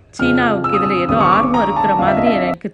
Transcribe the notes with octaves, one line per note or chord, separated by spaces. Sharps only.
F2 C#3 F3 F6
E6
D#6
E6
G#1 G2 D3 G3 B3 D#6
C#6
D6
A#5
A5
F2 D3 F3 F5
E5
D#5
E5